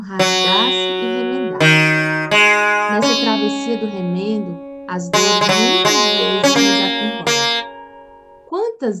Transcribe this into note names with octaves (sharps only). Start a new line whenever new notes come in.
F#3
D#3
G#3
C#4
G#3
G#3
F#3
G#3
C#4
A#3
A#3